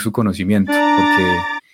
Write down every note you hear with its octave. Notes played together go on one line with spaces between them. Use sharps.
D4 A#5 D6 A6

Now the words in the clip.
su conocimiento, porque